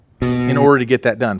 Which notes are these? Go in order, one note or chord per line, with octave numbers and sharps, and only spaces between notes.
B2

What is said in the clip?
in order to get that done.